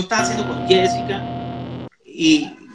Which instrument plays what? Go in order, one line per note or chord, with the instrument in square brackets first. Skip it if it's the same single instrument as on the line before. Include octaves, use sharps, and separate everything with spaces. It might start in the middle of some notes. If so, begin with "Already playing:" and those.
[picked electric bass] F1 B2 [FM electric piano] F5